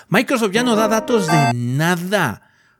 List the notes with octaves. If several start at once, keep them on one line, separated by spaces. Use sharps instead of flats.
D#3 B3
C4 D#4 D6
D4 A#4
A#2 F5 G5 A5 D6 G6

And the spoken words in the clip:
Microsoft ya no da datos de nada.